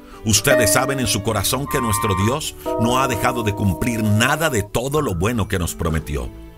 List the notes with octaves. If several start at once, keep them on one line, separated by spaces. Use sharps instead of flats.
D4 D#5
A#5 C6 D6
D#4 F#4 B4 E5